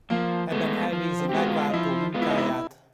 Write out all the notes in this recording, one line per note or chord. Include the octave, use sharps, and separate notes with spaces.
F3 A#3
G#3 A3 B3
F3
C4
G4
G#3 B3 F#4
F4
D#4
F3 E4
G#3 B3 F4
E4
D#4
E4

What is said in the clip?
Ebben elvégzi megváltó munkáját,